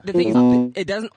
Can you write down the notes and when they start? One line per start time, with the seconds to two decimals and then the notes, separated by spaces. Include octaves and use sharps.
0.14 F3
0.24 A2
0.34 B2